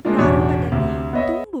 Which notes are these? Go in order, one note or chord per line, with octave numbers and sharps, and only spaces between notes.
G#3 A#3 D4 F4
A1 E2 B2 G3 D4 C#5
D2 C3
B3 C#5 D#5 E5